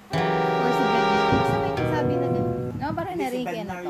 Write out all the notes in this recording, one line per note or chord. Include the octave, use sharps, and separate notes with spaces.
C#3 E3 F#3 G4 A#4
B2 D#3
F4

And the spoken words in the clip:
Or si Bednar? Basta may nagsabi na ganyan. No, parang hindi, si narinig yan Bednar to.